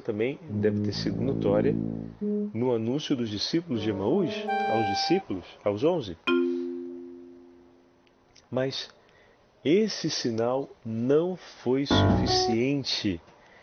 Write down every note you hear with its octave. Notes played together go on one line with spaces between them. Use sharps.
G#2
A1
G#3
D3 F#3
G#3 A3
G5
C4 F4
G1
B1
F#4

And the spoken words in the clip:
também deve ter sido notória no anúncio dos discípulos de Emaús aos discípulos, aos onze. Mas esse sinal não foi suficiente